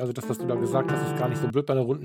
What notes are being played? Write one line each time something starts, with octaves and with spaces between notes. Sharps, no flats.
A3
F3
G3
E3
D3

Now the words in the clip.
Also das, was du da gesagt hast, ist gar nicht so blöd bei einer runden